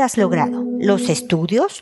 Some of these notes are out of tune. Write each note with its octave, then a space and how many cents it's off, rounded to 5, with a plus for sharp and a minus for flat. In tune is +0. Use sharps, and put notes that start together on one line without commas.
G#3 +35 B3 -15